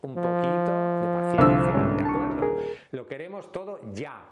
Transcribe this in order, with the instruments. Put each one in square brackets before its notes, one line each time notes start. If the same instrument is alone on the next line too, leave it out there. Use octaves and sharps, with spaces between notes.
[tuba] F3
[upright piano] C2 D3 E6 [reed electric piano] C5 F5
[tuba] G1 [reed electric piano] G#2 G3 C#4
[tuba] D#1 [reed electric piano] A5 C#6
[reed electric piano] G#4 A#4